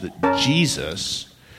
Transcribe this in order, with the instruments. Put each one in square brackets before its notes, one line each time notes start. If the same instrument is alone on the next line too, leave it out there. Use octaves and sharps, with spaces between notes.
[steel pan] C#4 A#4 A5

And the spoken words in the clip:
that Jesus,